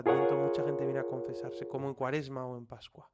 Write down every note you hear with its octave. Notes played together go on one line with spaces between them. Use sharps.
F4 G#4 A#4 C#5 F#5